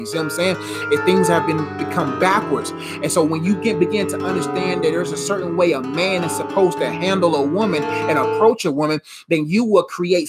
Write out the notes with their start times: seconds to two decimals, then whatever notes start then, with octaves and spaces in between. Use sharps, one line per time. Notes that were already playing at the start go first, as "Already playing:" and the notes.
Already playing: G#2
0.12 D#3 A#4
0.40 G#2
0.54 B4
0.68 G#2
0.74 A#4
0.95 D3 A4
1.16 A4
1.23 G2
1.37 G#4
1.52 G2
1.58 F#4
1.79 C#3 E4
1.99 D#4
2.07 F#2
2.20 E4
2.34 E3
2.42 C4
2.61 E3
2.89 G2
3.18 G2
3.45 D3
3.73 G2
4.00 G2
4.20 C4
4.28 C#3 B3
4.56 F2
4.83 E3
5.11 E3
5.39 G2
5.67 G2
5.84 B3
5.94 D#3 C4
6.18 G#2 C#4 D4
6.49 G#2 D4
6.77 E3
7.06 A2
7.33 A2
7.60 E3 A#3
7.77 A3
7.82 A#3
7.89 A2
8.02 A3
8.16 A2
8.23 A#3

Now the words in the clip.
You see what I'm saying? If things have been become backwards. And so when you get begin to understand that there's a certain way a man is supposed to handle a woman, woman and approach a woman, then you will create